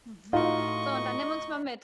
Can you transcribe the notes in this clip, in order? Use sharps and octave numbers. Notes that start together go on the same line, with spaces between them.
A2 D#4 F4 F#4 D#5 C#6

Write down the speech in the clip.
Mhm. So, und dann nimm uns mal mit.